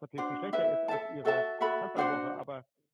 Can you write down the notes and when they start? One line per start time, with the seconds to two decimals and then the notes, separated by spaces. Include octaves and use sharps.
0.18 D4 F#4 C5
0.53 E4 B4 E5
0.88 A4 E5 A5
1.25 F#4 A4 E5 A5
1.60 F#4 A4 E5 B5
1.96 D4 F#4 C5 F#5